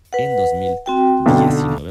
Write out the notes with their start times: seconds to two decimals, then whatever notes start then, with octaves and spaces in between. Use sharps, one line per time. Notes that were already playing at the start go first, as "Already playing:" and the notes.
0.13 B4 F#5
0.86 C4 F#4 G5
1.26 B1 D3